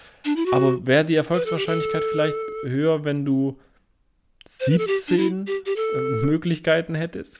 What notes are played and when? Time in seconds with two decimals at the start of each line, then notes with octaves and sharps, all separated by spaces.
0.25 D4
0.36 E4
0.46 F#4
1.34 B4
1.46 A4
1.57 G4
1.66 A4
4.60 C5
4.70 B4
4.78 A4
4.87 G4
5.08 D4
5.17 E4
5.47 G4
5.66 G4
5.76 A4